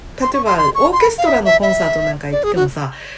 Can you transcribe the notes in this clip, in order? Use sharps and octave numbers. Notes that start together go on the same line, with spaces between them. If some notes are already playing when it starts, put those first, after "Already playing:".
C6
C#6
C6
C6
C#6
C6
B5
F5
E5
E5
E5
D5
G#4
F#4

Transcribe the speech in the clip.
例えばオーケストラのコンサートなんか行っててもさ